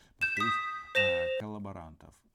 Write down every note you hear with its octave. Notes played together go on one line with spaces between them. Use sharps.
G6 E7
D#6 B6
C5 A#6 E7 F7